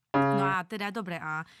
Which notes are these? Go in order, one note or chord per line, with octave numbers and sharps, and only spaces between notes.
C#3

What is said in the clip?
No a teda dobre, a